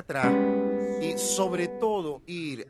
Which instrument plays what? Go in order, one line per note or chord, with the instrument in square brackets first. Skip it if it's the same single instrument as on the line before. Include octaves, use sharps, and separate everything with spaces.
[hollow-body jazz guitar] G3 G#3 B3 C#4